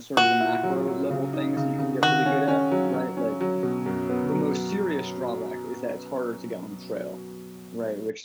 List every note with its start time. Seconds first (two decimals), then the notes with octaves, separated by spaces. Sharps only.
0.17 A#2 F#4
0.40 E4
0.63 F#3
0.87 F#3
1.10 C#3
1.33 D#4
1.57 C#3
1.79 C#3
2.02 D#3 F#4
2.26 C#4
2.48 C#4
2.71 F#3
2.94 F#3
3.17 C#4
3.41 F#3
3.63 B2
3.86 F#2
4.10 B3
4.32 F#2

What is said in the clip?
sort of the macro level things that you can get really good at, right? Like the most serious drawback is that it's harder to get on the trail, right? Which